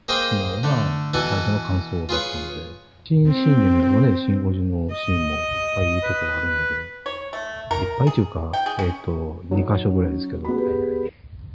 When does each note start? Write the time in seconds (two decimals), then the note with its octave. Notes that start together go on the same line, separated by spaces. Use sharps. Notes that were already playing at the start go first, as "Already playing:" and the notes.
0.08 A#3 G#4 A#4 C5 D#5 G5
0.63 D3 A3
1.13 B2 E3 E4 A4 G#5
2.09 F4 G#4 B4 C#5
3.27 C4
4.90 D#5
6.03 B4
7.06 C#5
7.33 A3
7.71 A#4
8.07 G#4
8.53 G5
8.66 G#4
8.79 C#4
9.51 F#3 D#4
9.91 C#4
10.45 B3 F#4 G#4 B5
10.58 G4 G#4 B4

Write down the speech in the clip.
素直な最初の感想だったので、新シーンで見るとね、新ゴジのシーンもいっぱいいいとこがあるので、いっぱいというか、えっ、と、2箇所ぐらいですけど、ど。はいはい。